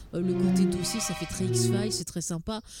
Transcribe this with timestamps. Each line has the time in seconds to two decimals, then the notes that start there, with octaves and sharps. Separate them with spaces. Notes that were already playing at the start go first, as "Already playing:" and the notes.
0.16 C3 F#3 F4
0.63 D#5 G5 B5 C#6 D#6 E6
1.30 A#2 F#4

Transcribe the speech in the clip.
Euh, le côté dossier, ça fait très X Files, c'est très sympa.